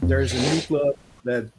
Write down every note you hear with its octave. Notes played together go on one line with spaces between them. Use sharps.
F2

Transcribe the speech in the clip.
there's a new club that